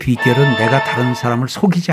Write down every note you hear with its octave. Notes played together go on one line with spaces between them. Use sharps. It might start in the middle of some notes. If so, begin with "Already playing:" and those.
A3 A4 D#5 A#5 A6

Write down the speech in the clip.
비결은 내가 다른 사람을 속이지